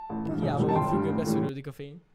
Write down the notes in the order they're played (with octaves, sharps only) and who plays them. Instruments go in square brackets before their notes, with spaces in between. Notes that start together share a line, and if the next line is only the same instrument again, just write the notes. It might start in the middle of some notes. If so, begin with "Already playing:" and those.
Already playing: [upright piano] A5
A1
G2 E3
E1
E2 C3 E3 G3
A5
G1 G5 C6
G2 G3
A1
A2 E3 G3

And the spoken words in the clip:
az Hiába más van függőn, beszűrődik a fény.